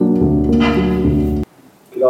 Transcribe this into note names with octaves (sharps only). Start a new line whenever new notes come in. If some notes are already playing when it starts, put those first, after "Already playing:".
Already playing: F#3 A#3 D4
D2
A#3
F#3
D2